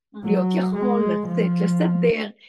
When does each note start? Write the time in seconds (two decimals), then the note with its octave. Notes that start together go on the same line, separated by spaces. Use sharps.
0.24 F#3
0.75 G#3
1.27 F3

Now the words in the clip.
להיות יכול לצאת, לסדר,